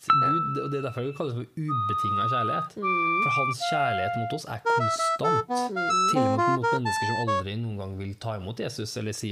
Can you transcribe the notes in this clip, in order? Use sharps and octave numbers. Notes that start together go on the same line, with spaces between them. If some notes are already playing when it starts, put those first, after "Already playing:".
E6
D#6
D6
F5
A#4
E5
E5
A4
B3
F5
E6
C4
F4
A#4
A5
C#5